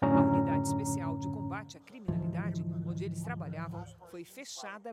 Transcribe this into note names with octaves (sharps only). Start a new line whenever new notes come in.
C#2 F#2 A2 D3 C#4 A#5
D2 G#2 E3 F3